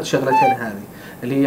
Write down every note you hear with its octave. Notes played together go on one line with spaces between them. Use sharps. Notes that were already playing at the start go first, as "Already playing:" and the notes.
A5
G5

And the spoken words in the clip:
الشغلتين هذه اللي